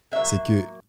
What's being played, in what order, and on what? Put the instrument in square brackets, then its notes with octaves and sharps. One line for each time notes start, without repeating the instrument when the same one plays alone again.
[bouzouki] D3 F#3 A#3 E5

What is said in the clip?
c'est que